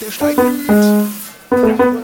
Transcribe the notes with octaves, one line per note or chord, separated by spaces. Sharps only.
D4
B3
G#3
B3
A3
B3